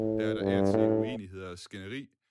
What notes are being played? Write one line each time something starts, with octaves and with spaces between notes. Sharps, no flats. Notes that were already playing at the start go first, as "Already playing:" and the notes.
Already playing: A2
G2
A2